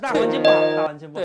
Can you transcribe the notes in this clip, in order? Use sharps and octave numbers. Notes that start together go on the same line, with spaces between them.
D#3 F3 A#4
D#5